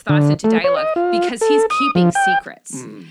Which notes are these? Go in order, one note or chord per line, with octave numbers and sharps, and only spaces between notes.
D3
A3
C#5
D#5
F4
A4
D#6
F3
G5